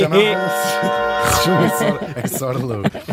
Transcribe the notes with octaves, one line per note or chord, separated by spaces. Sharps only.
G#3 F4 A#4 D5 F#5